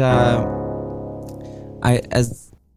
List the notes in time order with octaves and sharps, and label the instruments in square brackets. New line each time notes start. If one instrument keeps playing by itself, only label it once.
[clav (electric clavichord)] C#2 G#2 B3 F#4